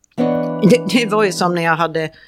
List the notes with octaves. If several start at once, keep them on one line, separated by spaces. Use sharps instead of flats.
E3 B3 D4 B4 C#5 D#5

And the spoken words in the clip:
det, det var ju som när jag hade,